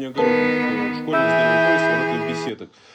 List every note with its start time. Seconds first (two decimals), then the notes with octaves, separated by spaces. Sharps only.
0.18 D#3 B3 A#4 B4 A5
1.13 E3 E4 G#4 E6 G6